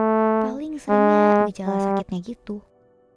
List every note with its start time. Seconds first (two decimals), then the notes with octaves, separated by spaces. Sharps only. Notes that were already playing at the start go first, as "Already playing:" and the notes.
Already playing: A3
0.89 G#3
1.67 G3